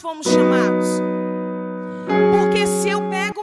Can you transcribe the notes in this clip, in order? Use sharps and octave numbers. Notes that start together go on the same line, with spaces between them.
F#3 B3 D#4
F#3 C#4 G#4